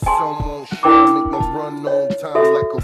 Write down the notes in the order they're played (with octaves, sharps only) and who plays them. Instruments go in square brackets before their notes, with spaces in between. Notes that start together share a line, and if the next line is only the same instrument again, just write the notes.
[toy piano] G#5 A5 C6
D4 E4 A#4 G5 A#5 D6
A5
C#5
F#4 A4 E5